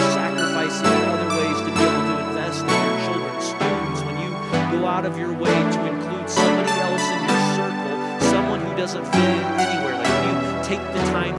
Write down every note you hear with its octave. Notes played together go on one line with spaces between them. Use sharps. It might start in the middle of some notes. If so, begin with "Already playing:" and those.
Already playing: C#3 G3 C#4 E4 E6
F#6
G2 F#3 A3 E4 E6
D6
F#2 D3 A3 E4 E6
B2 F#3 A3 E4 C#6
E2 D3 G3
G2 E3 B3
F#2 E3 A3 D4
C#3 F#3 A3 D4 B5
A5
B5
D3 G3 B3 A5
E2 C#3 G3 B3 E4
G2 F#3 C#4 E4 G5
F#5
E2 B2 G3 C#4 E5
E2 D3 F#3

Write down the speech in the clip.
sacrificing in other ways to be able to invest in your children. Students, when you go out of your way to include somebody else in your circle, someone who doesn't fit in anywhere, like when you take the time